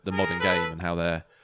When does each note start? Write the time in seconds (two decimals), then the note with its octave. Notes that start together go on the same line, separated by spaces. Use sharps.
0.09 G#4 A#4
0.40 A4 B4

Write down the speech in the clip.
the modern game and how they're